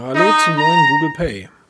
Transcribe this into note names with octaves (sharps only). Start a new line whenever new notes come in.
D#4
A#5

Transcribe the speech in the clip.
Hallo zum neuen Google Pay.